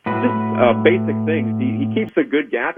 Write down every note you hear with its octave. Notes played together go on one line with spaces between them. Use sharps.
A2 F#4 B4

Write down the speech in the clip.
Just uh, basic things. He, he keeps a good gap.